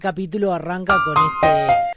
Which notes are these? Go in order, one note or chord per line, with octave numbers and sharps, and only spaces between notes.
D6 F6
C6 D#6
D#5 G5
F5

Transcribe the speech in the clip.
capítulo arranca con este